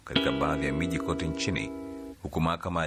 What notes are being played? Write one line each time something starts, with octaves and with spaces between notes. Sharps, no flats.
C#4 E4 G4 A#4 B4